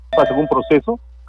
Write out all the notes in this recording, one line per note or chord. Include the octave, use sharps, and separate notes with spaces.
E5
D5
E5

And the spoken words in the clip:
pasa un proceso,